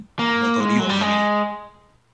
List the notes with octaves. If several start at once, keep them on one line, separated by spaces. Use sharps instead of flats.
A#3
G#3
F#3
G3
G#3